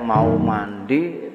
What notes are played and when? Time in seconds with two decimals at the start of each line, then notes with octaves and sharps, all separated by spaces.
0.15 D3
0.19 D#3
0.22 F#2
0.25 B2